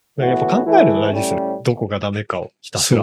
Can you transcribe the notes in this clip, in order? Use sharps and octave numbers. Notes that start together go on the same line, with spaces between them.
A2 E3 B3 F#4
E3 A3 E4
A2 G3 C#4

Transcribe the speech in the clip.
やっぱ考えるの大事ですね。どこがダメかをひたすら。